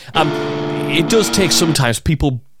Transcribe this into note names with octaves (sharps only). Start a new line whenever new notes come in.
D3 A3 D4 F4
A#3 E4 A#4 D5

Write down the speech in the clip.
um, it does take sometimes people."